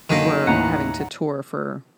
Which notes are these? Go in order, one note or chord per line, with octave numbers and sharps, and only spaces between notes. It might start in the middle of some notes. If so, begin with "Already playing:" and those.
F#2 D3 D#3 A#3
D#2 A2 E3 F#5 A#5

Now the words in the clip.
were having to tour for